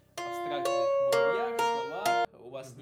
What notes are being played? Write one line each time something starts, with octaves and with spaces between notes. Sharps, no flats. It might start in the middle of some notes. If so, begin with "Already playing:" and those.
F4
C#5
A#3
A#4
F4